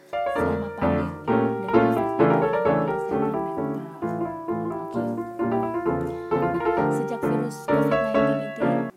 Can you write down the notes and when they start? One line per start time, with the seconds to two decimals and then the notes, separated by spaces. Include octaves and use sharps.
0.13 D5 F5
0.26 C#5
0.35 F2 D3 A3 D4 A#4 D5
0.82 F2 D3 A3 D4
1.28 A#2 A3 C#4 G4 A#4
1.68 A#4
1.73 A#2 A3 C#4 F4 A4
1.97 E4 G4
2.19 C#3 E3 A3 D4 F4 A4
2.30 G4 A#4
2.42 A4 C#5
2.53 A#4 D5
2.65 C#3 E3 A3 D4 A4 C#5
2.88 G4 A#4
3.11 D3 A3 C#4 G4
3.22 A4
3.33 E4 G4
3.57 D3 A3 C#4
4.02 A2 E3 A3 F4
4.21 F4
4.25 E4
4.48 A2 E3 A3 F4
4.65 F4
4.70 E4 G4
4.94 A#2 G3 A#3 D4 F4
5.17 F4
5.39 A#2 G3 A#3 D4 F4
5.51 E4 G4
5.63 E4
5.74 F4
5.86 E2 C#3 F3 F4 A4
6.31 E2 C#3 F3 F4 A4
6.42 F4
6.54 F4
6.60 A#4
6.65 F4 A4
6.77 D3 F3 A3 G4 A#4
7.23 D3 F3 A3
7.68 D3 A3 C#4 A#4 D5
7.91 C#5 E5
8.14 D3 A3 C#4 C#5 E5
8.60 C#3 F3 A#3 D4